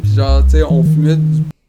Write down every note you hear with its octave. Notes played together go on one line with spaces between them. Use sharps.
G#2
C2
E3
D#3